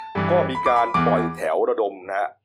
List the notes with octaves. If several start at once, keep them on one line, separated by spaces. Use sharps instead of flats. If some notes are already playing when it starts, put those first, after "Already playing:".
Already playing: A5
G2 E3
B5
D6
B5
E2 E3 D6